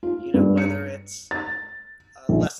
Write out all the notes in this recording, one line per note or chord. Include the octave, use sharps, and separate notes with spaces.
F4
G2
C#7
A6
A#1